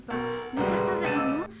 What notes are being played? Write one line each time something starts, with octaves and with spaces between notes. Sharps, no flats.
B1 A#4
A1 D2 G3 G#3 F#4 B4
C#2 A6 D#7 E7
D#5 D6 E6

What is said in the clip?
pas. Mais certains animaux